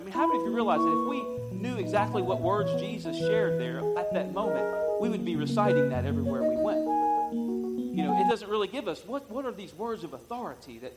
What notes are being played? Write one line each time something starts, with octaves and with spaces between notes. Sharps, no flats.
E4 B5
B4
A#3
A#3
E4 C#6
A#3
B4
B4
A#2
F#3
A#2
D#4
A#2 B5
B3 F#5
A#2 E5
A#2 E5
E3 C#5
B3
B3
E4
E3 B4
E3
E3
E4
G#4
D#5
F#3
C#4
A#4 D#5
G#4
D#5
G#4
F#3
A#3
C#3
A#3
C#3 B4
C#3
F#2
A#3
A#3 C#5
D#4 D#5
D#4 D#5
D#4 D#5
A#4 G#5
A#4
A#4
A#3
F#4
F#4
B3
F#3 F#5
B3 G#5